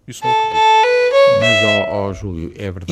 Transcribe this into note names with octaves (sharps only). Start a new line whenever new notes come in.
A4
A4
B4
C#5
E5